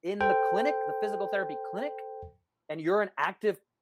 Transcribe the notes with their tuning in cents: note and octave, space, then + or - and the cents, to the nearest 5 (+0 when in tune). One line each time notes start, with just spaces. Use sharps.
A4 +0 C5 -15 G5 +0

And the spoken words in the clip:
in the clinic, the physical therapy clinic, and you're an active